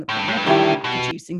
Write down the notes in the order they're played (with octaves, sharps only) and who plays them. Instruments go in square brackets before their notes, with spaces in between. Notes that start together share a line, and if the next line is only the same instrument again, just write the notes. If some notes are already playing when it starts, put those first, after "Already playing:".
[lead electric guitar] A2
G2
A2
G2
[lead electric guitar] A2 [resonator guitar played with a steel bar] D#3 G3 B3 E4 G4
[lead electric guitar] B2